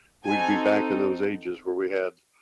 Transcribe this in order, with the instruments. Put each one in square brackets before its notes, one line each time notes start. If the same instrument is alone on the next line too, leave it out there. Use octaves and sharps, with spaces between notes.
[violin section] C4 D#4 F#4 A4 G#5